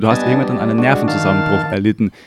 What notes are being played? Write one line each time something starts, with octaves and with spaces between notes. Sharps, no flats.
G3 B3 D4 D#5 G#5 A5
G3
G#3 D4 F#4
D#3 F5 A5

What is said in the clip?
du hast irgendwann dann einen Nervenzusammenbruch erlitten.